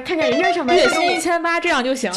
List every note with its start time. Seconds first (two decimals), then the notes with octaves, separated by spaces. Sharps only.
0.22 D#5
0.32 E5
0.44 F5
0.68 F5
0.76 D#5
0.84 F5
0.93 F#5
1.01 F5
1.09 F#5